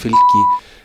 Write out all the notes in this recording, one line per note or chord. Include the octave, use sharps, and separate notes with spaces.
B5